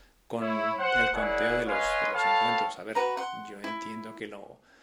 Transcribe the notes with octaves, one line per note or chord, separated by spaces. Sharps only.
E4 C#5
C5 F#5
E4 G#4 A#4 C#5 D5 F#5
B4 C#5 D#5 F5 G#5 C6
A4 B4 C#5 F5 G5 A5
F#4 B4 A#5
F#5 C6
E4